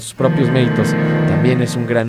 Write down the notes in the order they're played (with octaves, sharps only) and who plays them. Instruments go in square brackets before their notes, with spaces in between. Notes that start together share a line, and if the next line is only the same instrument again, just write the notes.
[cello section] B2 D3 D#3 F3 A3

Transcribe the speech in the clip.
sus propios méritos también es un gran